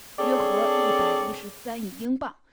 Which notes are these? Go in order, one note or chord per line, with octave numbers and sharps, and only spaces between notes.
C4 D4 G#4 A4 C#5 D5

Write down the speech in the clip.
约合一百一十三亿英镑，